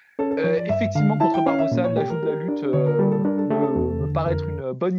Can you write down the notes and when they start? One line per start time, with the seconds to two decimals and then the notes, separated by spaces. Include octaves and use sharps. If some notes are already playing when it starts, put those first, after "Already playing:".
0.19 C#4 A4
0.31 A4
0.44 F3 C#5
0.57 D5
0.69 G2 E5
0.95 D3 F5
1.20 E4 A5
1.34 G5
1.46 C#4 F5
1.59 E5
1.71 A#2
1.84 C#5
1.96 A3 G4
2.10 A#4
2.23 G4
2.48 D4
2.73 D3 C#5
2.86 A#4
2.99 G3 A4
3.11 A4
3.25 D4 A#4
3.38 A4
3.50 A3 G4
3.62 A4
3.76 E2
4.01 D3
4.26 F2 A#4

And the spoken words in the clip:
Euh, effectivement, contre Barbossa, l'ajout de la lutte euh, me, me paraît être une bonne